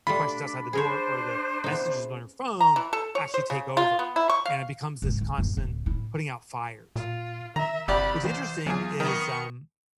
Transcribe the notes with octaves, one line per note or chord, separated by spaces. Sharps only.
G3 A3 D4 F4 B5
D4 G#4 A#4 C5 C#5
C#3 B3 C4 D#4 E4
A#5
E3
A4
C#5
C5
C#3
F4
B3
E4
C#6
F5
G#2 C3
B1
A1 F#2
D1
A2 E4
A#2 F4
D#3 E5 A#5
G1 C2 G4 D5 B5
E3 C5
E2 F#3 F4 G#4
D#3 B3 C#6